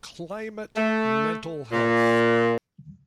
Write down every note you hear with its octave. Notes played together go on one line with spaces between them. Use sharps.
A3
A#2